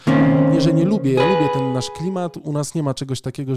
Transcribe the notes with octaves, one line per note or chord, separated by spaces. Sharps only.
D#3 A#3 C4 C#4
G#4 B4